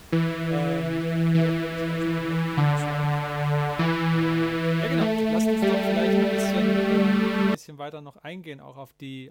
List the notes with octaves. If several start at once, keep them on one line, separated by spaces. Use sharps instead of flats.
E3
E3
D3
E3
A3
G3